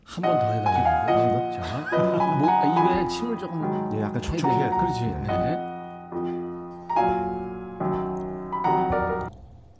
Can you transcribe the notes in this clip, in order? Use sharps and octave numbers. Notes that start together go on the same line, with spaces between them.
A#2 F3 D#5 F#5
G#5
F#5
F5 G#5
A#2 F3 D#5 F#5
F#2 F3 B4 D#5
G#5 B5
G#5
F#5 A#5
F2 F3 G#5 B5
G#2 D#3 F#3
A#2 F#3 F#5 A#5
F#5 A#5
F2 F3 D#5 F#5
F2 F3
A#5
A#2 F#3 F5 G#5
F#2 D#3 F#3
B5
F2 D#3 F#3 F#5 A#5
A#4 D5
A#4